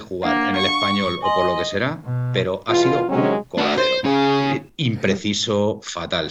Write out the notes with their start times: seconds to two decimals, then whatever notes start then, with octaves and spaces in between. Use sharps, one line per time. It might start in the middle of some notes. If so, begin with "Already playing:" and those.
0.23 A#3 D4 F5 F#5
0.56 C#6
1.22 D#5 G#5 C6 F#7
2.04 B2
2.70 E2 B2 F4
3.09 C3 D#3 F#3 G#3 C#4
3.58 D4 F#4
3.78 C5
4.04 C#3 G#4